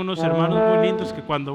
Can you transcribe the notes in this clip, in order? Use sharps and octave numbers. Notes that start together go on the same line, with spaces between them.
E3
A3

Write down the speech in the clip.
unos hermanos muy lindos que cuando